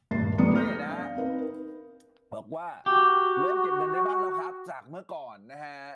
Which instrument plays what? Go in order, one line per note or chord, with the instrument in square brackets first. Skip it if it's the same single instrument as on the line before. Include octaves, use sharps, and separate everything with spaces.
[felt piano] D#1 G2 A#3 A6 C7
G3 A3 B4 A#5 D#6 C#7
F6 G6 A#6
D4 F5
C4 D#4 A#4 B4
[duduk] F#4 [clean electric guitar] G4